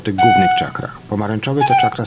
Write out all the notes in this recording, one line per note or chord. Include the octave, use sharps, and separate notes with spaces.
F#5
G#5
G5
F#5